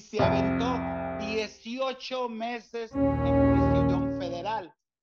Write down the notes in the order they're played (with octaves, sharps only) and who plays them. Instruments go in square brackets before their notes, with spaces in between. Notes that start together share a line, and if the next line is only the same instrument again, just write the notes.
[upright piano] C2 F2
[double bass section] A#1 D#2 C#4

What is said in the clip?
se aventó 18 meses en prisión federal.